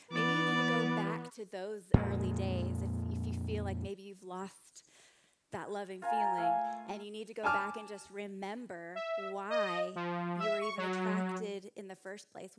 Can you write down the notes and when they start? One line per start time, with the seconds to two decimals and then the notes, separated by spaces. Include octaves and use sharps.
0.12 E3 B3 D5
1.94 F2 A#2 G#3
6.02 F4 A#4 G#5 A#5
6.38 A3 F5 G#5
7.43 G#5 A5 D6 F6
8.95 E5
9.50 D#5
9.96 F3
10.40 E5
10.61 C#6
10.78 F#3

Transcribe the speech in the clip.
Maybe you need to go back to those early days if, if you feel like maybe you've lost that loving feeling and you need to go back and just remember why you were even attracted in the first place.